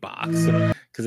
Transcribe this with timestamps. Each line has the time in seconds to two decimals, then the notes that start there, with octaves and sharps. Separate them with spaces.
0.17 A2 E3 D#5